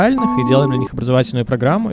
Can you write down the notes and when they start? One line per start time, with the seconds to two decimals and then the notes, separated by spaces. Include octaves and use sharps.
0.18 B3 A5 C#6
0.46 D4 G4